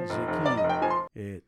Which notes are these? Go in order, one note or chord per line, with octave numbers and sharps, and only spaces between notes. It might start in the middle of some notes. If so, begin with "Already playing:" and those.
Already playing: F3
F1
F1
F1 D5
D#5
F1
G5
F3 G#5
C6